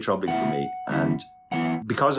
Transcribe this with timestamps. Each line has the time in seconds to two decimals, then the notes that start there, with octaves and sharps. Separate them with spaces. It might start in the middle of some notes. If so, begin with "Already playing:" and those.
0.28 B2 A3 E4 F#5
0.89 D3 G3 C#4 E4
1.51 F#2 E3 B3 E4 F#5